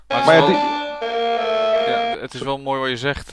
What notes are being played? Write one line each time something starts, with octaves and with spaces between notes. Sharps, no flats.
C#4
D4
D4
A#3
A3
A#3